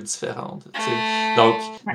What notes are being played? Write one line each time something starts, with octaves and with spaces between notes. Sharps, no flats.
A3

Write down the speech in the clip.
différente. tu sais. Donc, Ouais.